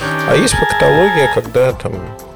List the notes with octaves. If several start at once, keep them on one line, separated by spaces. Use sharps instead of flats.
D#3 C#4 D4 G4
G#4 A#4 G#5 A5